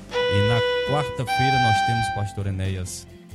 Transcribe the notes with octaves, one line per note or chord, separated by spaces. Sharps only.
B4
G5